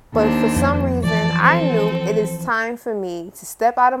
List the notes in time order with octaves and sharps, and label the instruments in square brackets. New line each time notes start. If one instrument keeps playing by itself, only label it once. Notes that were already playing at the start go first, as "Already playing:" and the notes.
[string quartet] D#2 D4 C5
[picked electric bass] F2
[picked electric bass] E3 F3 [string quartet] D5 A5
[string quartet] C4 A4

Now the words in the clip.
but for some reason, I knew it is time for me to step out of